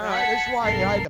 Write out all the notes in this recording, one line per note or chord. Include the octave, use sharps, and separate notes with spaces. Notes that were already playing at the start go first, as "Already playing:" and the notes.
F#5 A5 G#6 B6 C#7
B1 G2 A4 A#4 C7